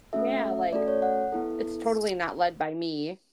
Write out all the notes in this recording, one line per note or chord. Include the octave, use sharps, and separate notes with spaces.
A3 C#4 F#4 A4 E5
A3 C#4 F#4 A4 D5
C#5
F#5
B3 E4 A4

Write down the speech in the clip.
Yeah. Like it's totally not led by me.